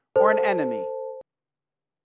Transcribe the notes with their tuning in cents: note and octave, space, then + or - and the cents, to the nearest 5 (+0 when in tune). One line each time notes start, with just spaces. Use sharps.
A4 +30 C5 +0 A5 +0